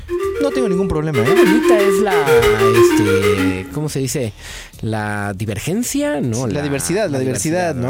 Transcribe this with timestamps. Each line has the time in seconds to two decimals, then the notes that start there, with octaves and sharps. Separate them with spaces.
0.09 F4
0.18 G4
0.34 A#4
0.50 G4
1.14 G#4
1.25 G4
1.36 F4
1.46 D#4
1.62 F4
1.79 G4
2.10 G#4
2.26 A#4
2.42 G#4
2.58 G4
2.74 F4
2.90 D#4
3.05 A#4
3.22 G#4
3.38 C#4